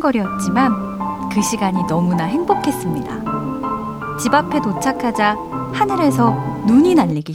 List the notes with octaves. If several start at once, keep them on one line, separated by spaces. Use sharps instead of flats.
G2 D6 F6
C4
D6
G3 C6 E6
G2
G2 A5 C6
C4
E3 A5 C6
G2
E2 A5 C6
A3
D4 G5 B5
A3
B2 G5 B5
B2
E2
A3
D3 C6 E6
C4
A3 C6 E6
D3
D3 D6 F6
D3
C6 E6
F3
A5 C6
D3
B3 F5 A5
B3
E3 A5 C6
B3
C3 C6 E6
C3
C3 C6 E6
C3
D3 G5 B5
E2
E2
C4